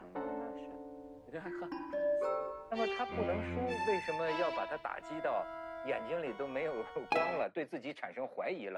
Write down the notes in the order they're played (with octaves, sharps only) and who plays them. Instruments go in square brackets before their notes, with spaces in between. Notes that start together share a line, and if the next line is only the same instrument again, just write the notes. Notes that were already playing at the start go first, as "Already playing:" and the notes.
[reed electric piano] C#4 D4 A4 C5 F#5 A#5
[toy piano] F4
C#4 D4 E4 A5 B5
D5 D#5
G4 A4 C5 G5 A#5 E6
[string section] G4
F2
A5
E4
[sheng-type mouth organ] E4 F5
A#4 F#5 C#6
[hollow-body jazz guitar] E5 G#5 [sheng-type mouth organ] F5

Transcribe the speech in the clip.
嗯，那那是的。你这还喝？那么他不能输，为什么要把他打击到眼睛里都没有 光了，对自己产生怀疑了？